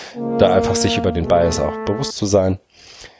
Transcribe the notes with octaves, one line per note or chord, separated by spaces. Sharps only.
C#3 F3 G#3 A#3
B2 G#3 A3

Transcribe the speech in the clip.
da einfach sich über den Bias auch bewusst zu sein.